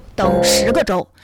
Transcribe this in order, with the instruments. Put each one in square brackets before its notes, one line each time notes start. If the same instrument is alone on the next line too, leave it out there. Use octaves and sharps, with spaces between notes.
[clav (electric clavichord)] C#2 [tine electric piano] G#4 C5 F5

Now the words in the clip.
等十个州，